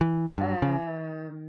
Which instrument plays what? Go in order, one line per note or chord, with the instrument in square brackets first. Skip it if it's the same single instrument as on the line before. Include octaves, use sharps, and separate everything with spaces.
[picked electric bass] E3
G2
C#3